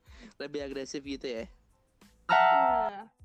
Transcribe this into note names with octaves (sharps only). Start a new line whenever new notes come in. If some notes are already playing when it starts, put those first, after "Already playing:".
E5 F#5 A5 A#5 E6 F6